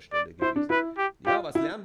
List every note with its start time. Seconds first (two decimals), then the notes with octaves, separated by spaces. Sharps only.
0.13 D5
0.41 E4 C5
0.56 D4
0.70 E4 B4
0.98 G4
1.26 F4 G4
1.55 E4